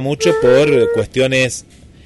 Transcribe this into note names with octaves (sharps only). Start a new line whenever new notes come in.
A4
A#4
A#4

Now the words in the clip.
mucho por cuestiones